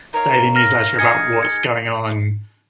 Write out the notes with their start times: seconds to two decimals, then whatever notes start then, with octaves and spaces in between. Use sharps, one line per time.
0.13 D#4 A#4 C#5 F5
0.56 F6 A#6
0.99 D#4 G#4 D#5 G#6 C#7
1.43 G#6 C#7